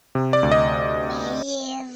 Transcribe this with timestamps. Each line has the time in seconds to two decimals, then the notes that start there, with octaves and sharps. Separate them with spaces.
0.15 C3
0.33 D5
0.43 D2
0.51 D#5